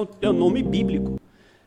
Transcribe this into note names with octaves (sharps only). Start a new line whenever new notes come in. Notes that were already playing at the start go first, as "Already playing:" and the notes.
C3 A3 C4
C2
G3 A#3
C2